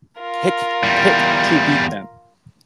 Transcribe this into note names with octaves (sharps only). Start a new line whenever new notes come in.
F4 A#4
E2 G3